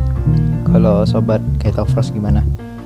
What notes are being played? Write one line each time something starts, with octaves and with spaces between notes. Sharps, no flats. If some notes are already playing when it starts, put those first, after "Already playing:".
Already playing: C2
A#2 D#3
C2 F3
A#2
C#2
C3
C#2